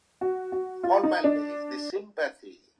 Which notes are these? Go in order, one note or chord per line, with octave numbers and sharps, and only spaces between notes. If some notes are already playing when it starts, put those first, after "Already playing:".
F#4
F#4
F4
D#4
D4